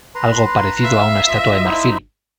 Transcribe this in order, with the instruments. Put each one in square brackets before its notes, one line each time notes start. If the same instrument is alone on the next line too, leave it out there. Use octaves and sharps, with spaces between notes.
[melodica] B4 A#5 C6
[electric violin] E5 [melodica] F5
[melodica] F4 D#5
D#4 E4 C5